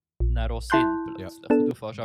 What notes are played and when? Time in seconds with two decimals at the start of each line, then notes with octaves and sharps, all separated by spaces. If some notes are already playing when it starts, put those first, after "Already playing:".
0.20 A#1
0.70 E4 A5 C6 F#6 G6
1.50 B3 D4 A4